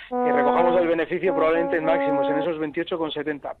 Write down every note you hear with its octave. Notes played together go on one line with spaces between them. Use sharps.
B3
C#4
C#4
C#4